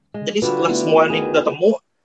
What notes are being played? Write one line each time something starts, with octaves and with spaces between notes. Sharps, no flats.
G#3
D3 G3 F4 F#4 B4
A3 B3 E4
D2 D#3 G#4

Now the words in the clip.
Jadi setelah semua ini ketemu,